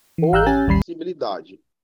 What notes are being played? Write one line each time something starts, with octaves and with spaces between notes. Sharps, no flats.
E3
G#1 F5 A#5 E6 F#6 G6
C#4 G4 G#5 A6
A1 D#2 G3 B5 C7